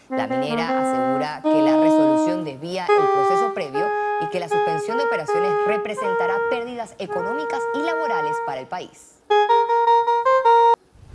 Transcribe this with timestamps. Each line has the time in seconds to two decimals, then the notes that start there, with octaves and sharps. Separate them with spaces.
0.11 C4
0.30 C4
0.49 A#3
0.68 C4
1.45 D#4
2.89 G#4
2.98 G4
3.75 G#4
4.51 G#4
4.89 A#4
5.28 G#4
5.97 C5
6.04 A#4
7.08 G#4
7.19 A#4
9.30 G#4
9.49 A#4
9.69 A#4
9.87 A#4
10.07 A#4
10.25 C5
10.45 A#4